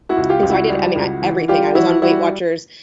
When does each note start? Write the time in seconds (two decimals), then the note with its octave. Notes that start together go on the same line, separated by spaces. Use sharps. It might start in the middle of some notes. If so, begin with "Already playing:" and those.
0.09 E4 F#4
0.17 C#2
0.29 F4 G4
0.42 C#2
0.50 E4 F#4
0.69 G3
0.95 C#2
1.22 E3
1.48 G3 F4 G4
1.75 E3 E4 F#4
2.02 G3 E4 F#4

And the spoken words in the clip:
And so I did, I mean, everything. I was on Weight Watchers